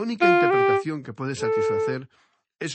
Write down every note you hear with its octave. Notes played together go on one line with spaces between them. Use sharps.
F4
G4
A4